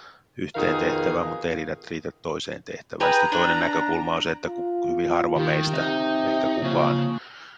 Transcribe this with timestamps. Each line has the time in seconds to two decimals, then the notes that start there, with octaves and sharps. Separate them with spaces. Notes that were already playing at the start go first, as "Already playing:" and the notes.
0.55 F2 B2 D#3 G#4 A#4 F5
3.00 G4 G#4 B4 A#5
3.32 D4
4.46 F4
5.37 D#3 G4
5.74 C3 D#4
6.62 C#3 F3 A#3 C#5